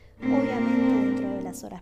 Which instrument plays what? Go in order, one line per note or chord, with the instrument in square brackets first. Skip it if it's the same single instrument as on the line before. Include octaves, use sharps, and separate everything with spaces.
[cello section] A#2 A3 C4 D4 A#4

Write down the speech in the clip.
Obviamente dentro de las horas